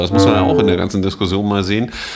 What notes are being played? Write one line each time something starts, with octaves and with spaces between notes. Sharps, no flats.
G2
F#2
F2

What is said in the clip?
Das muss man ja auch in der ganzen Diskussion mal sehen.